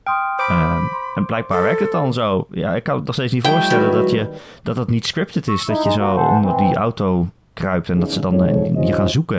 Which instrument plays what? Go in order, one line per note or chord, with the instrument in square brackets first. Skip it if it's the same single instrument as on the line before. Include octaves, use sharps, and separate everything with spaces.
[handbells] G5 [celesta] C6 D#6 F6
[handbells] C5 D6 D7 [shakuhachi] B5
[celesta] C6
[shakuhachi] A4
[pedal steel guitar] F#3 G#3 E4 [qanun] G5
[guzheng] D#3 G3 B3 [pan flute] F#4
[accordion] C#6 E6
D#4 E4
G#3 D#4
A#3 F#4
E3 A4 C5 F#5
E3 C4
[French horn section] E2 C#3 D#4 G#4
F2 G#2 C#5
C#4 D#4 F4 G4 C5 D#5